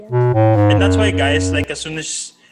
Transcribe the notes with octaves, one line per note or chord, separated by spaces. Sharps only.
B2
A2
G#2
F#2
F#2